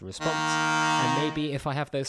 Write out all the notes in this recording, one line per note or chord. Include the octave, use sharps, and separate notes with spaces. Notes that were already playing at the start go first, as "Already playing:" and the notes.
D#3 A#3